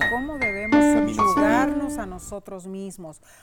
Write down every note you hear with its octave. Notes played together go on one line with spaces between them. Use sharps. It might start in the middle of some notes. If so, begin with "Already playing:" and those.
A#6
C7
D4
C#6
D4